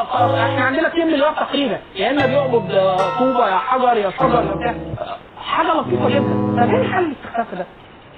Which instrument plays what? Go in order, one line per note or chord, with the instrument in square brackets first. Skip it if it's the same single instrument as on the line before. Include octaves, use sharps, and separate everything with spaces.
[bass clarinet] A2 [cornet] C#4 [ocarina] C5
[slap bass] A#2 D#3 [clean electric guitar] E5
[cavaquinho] A#4 C5 A#5 [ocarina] E6
[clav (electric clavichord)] D2 D#3 E3 C#4 C5 F5
[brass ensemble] G#2 B2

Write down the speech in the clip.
إحنا عندنا 2 مليار تقريبا. يا إما بيعبد آه، طوبة يا حجر يا شجر يا بتاع. حاجة لطيفة جدا. ففين حل الاستخفاف ده؟